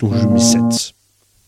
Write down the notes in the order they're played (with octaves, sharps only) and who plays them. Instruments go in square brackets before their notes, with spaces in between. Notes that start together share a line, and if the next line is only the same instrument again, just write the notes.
[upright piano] A#2
A#2
A#2